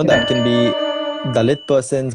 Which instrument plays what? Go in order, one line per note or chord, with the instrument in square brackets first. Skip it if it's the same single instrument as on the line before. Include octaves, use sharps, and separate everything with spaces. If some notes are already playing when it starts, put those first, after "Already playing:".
[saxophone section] D4 [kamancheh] D#4 D5 [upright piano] A6 [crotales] F#7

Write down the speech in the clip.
right. that can be Dalit persons,